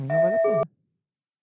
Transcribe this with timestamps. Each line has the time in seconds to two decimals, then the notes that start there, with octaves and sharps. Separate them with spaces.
0.10 E5
0.44 G#4